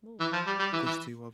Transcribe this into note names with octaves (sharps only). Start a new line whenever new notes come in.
E3
F3
G3
G3
E3
E3